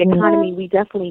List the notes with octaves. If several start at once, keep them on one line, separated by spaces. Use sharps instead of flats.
F#3
F3
E4